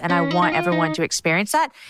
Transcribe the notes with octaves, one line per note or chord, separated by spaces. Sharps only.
C#4
D#4
D#4
F4
D#4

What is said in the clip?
And I want everyone to experience that.